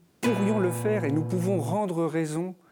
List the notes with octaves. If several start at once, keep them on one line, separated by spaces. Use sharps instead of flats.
A#2 B4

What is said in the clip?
pourrions le faire et nous pouvons rendre raison